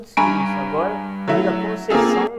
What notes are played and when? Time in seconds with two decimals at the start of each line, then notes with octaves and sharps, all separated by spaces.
0.17 G2 G#5 A#5 B5 C#6 D7
1.28 F#3 A3 E4
1.90 A#3 C4 F4 G#4 A4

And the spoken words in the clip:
de serviço, agora vira concessão